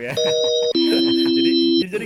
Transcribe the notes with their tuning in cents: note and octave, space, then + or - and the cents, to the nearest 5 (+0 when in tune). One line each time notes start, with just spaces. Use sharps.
A#4 +45 D#5 +0
C4 +0 E4 +25